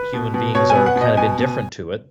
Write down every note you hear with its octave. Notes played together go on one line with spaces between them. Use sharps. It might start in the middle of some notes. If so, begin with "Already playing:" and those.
Already playing: B4
B2
B2
B2 C#5
G#5
B3
F#5
B2
D#5
B2 G#5
B2